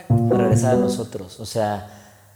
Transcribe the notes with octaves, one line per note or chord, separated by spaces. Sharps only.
A#2
G3 B3 F#4 B4
A#2
G3 B3 F#4 B4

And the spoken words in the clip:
regresar a nosotros. O sea,